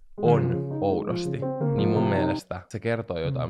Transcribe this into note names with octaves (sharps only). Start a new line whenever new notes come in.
G#3
F3
C#3
D#4
G#3
F3
C#3
C4
A#3
F3
C3
D#4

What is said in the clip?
on mm. oudosti, mm. niin mun mielestä se kertoo jotain, mm.